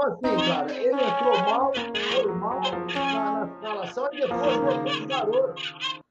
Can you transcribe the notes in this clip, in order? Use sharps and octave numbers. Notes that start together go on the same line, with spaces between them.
C4 D#4
C#4
C#4
A#3
G#3
F3
F#3
F#3
F3
C#4
F3 A#3
D#3
C#3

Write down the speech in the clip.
assim, cara, ele entrou mal, foi mal na, na escalação e depois voltou os garotos.